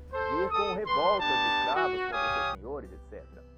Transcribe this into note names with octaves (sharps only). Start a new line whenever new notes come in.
A4 C5
A4 D#6
G3 B4 C6
B3 D4 G4 A5
F#4
G4 C#5 F5 G#5 D#6